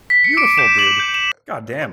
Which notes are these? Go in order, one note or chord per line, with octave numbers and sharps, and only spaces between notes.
B6
C#7
D6 D7
G6 E7
D6 F#7
G6
E7